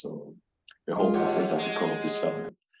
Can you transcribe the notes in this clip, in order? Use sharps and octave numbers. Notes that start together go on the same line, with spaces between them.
G#3 F4
D#2 G4 C#5 F#5
G#3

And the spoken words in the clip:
Så jag hoppas inte att det kommer till Sverige.